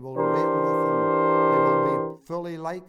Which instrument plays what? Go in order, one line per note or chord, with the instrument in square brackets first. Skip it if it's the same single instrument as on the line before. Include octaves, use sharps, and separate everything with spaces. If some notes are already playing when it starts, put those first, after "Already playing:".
[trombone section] E3 D4 G4 A#4 C5